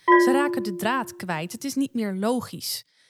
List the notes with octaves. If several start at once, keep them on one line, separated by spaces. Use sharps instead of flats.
F4 D5